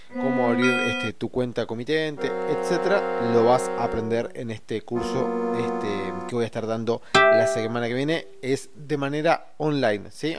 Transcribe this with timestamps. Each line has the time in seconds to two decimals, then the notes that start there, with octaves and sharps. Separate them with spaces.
0.14 B3 C5 F#5
0.62 F6 B6 D#7
2.18 F#3 C4 A#4 F5
4.95 F#3 A#3 B3 F4
7.14 G4 E5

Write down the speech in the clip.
cómo abrir este, tu cuenta comitente, etcétera, lo vas a aprender en este curso este, que voy a estar dando la semana que viene es de manera online, ¿sí?